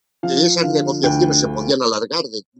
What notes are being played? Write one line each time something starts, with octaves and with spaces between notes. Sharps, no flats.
F3 F5
D3 F5
D2 G5
D2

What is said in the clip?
que esas negociaciones se podían alargar de